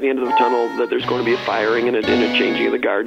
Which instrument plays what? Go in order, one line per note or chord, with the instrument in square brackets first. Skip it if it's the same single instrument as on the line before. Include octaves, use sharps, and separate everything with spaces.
[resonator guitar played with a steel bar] C#4 F4 A4 [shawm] A#4
[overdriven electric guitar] B1 B2 [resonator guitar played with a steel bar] G3 B3
[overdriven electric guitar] C3 G#3 [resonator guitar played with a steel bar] G3 [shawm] C#5
[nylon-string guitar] B3 D5 [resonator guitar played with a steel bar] C#4 D#4 [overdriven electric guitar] C#5 F5 [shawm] F#5
[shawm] G#5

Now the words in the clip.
the end of the tunnel that there's going to be a firing and a, and a changing of the guard